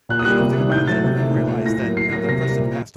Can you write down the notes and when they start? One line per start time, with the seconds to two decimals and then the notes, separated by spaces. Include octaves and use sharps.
0.09 A#2 F#6
0.19 D#6
0.25 G3 A#3 F#6
0.40 C3
0.56 D#3 G3
0.72 A2 G6
0.87 F#3 A3 A6
1.04 C3
1.19 D#3 A3
1.35 A#2
1.50 A3
1.65 A2 A#6
1.82 F#3 A#3
1.97 A2 C7
2.12 F#3 A#6
2.17 A#3
2.29 C3 A#6
2.44 G3 A#3
2.59 A#2